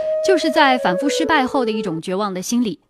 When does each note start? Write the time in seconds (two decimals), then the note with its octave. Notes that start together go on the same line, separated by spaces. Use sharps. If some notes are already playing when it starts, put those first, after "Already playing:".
Already playing: D#5
0.56 D5
0.78 C#5
1.01 B4
1.23 A4